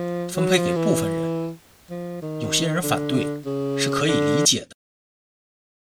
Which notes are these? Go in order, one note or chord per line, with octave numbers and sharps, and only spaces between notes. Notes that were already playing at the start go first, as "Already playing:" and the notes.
Already playing: F3
F#3
F3
E3
F3
D#3
D3
C#3
D3